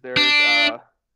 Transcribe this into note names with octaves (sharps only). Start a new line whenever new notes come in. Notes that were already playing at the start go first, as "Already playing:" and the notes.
D4